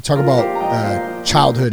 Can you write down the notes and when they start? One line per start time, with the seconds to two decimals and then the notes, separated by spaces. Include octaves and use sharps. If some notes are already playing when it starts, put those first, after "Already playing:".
0.16 F3 F4 A#4
0.38 A#2 G4 C5
0.55 A#5
0.60 F3 D#5 G5
0.83 A#2 C5 F5
1.06 F3
1.29 A#2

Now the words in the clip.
talk about uh, childhood